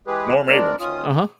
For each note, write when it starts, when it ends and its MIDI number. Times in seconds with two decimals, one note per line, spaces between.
0.07 0.34 52
0.07 0.34 56
0.07 0.34 67
0.07 0.34 68
0.07 0.34 71
0.49 0.76 56
0.49 0.76 60
0.49 0.76 62
0.49 0.76 70
0.49 0.76 74
0.80 1.05 38
0.80 1.05 51
0.80 1.05 61
0.80 1.05 65
0.80 1.05 87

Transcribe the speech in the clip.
Norm Abrams. Uh huh.